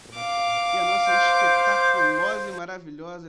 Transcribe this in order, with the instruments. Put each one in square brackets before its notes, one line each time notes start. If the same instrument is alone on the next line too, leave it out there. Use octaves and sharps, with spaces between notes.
[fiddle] F5 D6
[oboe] C5